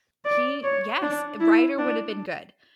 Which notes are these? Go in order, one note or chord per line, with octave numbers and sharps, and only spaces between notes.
D5
C#5
D4
E4
D4